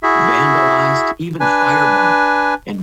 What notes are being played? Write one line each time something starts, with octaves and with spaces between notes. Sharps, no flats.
E4 F#4 G#4 E5
D4 B4 G#5